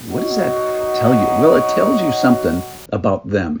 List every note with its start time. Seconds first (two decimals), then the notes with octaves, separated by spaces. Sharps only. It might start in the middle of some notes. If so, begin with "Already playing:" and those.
0.11 F#3 D#4 F#4